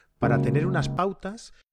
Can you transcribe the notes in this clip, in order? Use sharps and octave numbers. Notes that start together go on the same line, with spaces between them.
C#2 C#3 F#3 A#3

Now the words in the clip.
para tener unas pautas